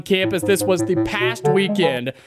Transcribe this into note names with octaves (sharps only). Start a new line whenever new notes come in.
A2
G#2
G#2
A2
A2
B2
D3
G#3
E3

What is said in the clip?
campus. This was the past weekend.